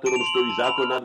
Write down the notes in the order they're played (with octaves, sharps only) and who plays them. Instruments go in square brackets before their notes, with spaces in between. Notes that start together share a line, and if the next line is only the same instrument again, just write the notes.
[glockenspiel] A5 D7
F7
C6
F#7
E6
A5
B5 F7
F6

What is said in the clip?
ktorom stojí zákon nad